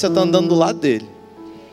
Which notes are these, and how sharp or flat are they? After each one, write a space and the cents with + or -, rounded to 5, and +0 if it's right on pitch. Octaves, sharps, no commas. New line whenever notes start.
E3 +25